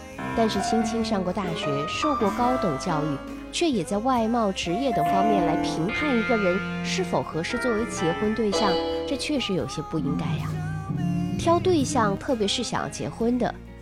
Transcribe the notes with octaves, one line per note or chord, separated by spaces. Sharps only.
C2
F5 F#5
A3
G#3
D#5
D6
A2
E5
C#4
F5 C#6
C6 A6 C7
E3 D4
G#3 B3 A4
F3
E4 A#4 E5
D5
B1
A4 G5 B5 G6
C#3
D4 E4 B4 D5 E5 G#5
D#1 F3 B3 C4
G2 D#3
G2 C#3 F3 D4
G2 B2 G3
A1 G#2 E3 D4